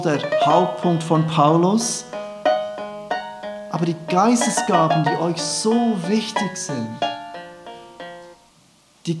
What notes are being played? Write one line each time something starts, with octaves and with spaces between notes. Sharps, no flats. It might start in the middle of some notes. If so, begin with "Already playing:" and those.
B4
D5
D#5
F5
B3 D#5 F#5
B3
F3
G#3
B3
G#3
G#3 D#5 F#5
G#3
G#3 F#5 A#5
G#3
G#3
D#4
D4 G#5 B5
F#5 A#5
D4 F#5 A#5
F5 G#5
A#3 F#5 A#5
D4
B3
D4
F#3 G#5 B5
D4
D4 F5 G#5
F3
A#3
F3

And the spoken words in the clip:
der Hauptpunkt von Paulus. Aber die Geistesgaben, die euch so wichtig sind, die